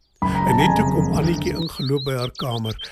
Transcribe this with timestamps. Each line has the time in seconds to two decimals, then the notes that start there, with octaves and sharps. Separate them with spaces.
0.22 F#1 B5
0.35 A#5
0.48 A5
0.60 G#5 A#5
0.66 F2 C#3
1.10 D2